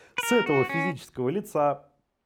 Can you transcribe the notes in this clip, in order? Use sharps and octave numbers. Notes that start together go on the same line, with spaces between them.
B4
A#4
F#4
C#4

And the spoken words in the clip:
с этого физического лица